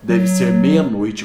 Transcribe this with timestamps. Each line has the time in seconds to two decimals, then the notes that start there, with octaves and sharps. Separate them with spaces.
0.09 F#3